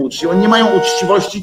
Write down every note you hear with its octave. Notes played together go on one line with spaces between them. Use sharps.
A#4 F#5